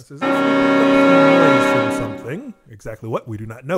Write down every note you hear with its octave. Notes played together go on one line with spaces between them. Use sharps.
B2 D#3 G3 C#4